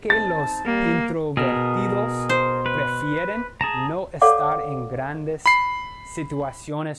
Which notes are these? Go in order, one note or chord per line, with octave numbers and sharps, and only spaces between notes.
C4 D#4 A5 A6
C2 G3 A#3
B2 G#4 A#4
C5
B4
G#4 A5 A#5
A4 C#5 D5 F5 F#5 D6
B5 C7